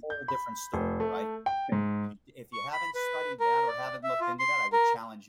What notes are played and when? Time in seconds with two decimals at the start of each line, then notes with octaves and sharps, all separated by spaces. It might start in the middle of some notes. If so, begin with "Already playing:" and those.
0.10 G6
0.28 B5
0.74 F1
1.00 A3
1.46 G5
1.72 G#2
2.53 C#6
2.73 B5
2.95 B4
3.40 A#4
3.68 D5
4.03 E5
4.21 F4
4.39 C6
4.73 A#4